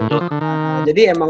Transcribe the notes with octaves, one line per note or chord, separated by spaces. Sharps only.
A2
D3
F3
D3
D#3